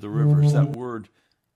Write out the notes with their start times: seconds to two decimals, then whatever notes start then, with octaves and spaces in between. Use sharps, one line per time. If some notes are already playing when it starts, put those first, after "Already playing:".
0.12 D3
0.37 D3
0.52 C#3